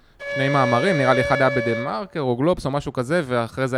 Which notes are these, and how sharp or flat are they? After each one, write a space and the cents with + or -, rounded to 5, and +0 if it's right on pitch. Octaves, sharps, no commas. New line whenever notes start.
C#5 +45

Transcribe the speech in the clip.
שני מאמרים, נראה לי אחד היה בדה מרקר או גלובס או משהו כזה, ואחרי זה